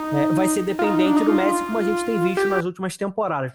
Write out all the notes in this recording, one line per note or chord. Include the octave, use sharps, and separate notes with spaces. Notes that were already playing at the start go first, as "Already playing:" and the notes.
Already playing: D#4
F4
D#4
D4
D#4
F4
G4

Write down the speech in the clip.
É, vai ser dependente do Messi, como a gente tem visto nas últimas temporadas.